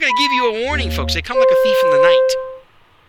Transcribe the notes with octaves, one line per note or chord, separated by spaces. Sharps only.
B5
D#2
C5